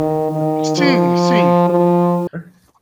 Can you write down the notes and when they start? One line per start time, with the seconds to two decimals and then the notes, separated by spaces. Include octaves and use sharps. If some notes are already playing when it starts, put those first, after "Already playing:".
Already playing: D#3
0.31 D#3
0.77 F3
1.70 F3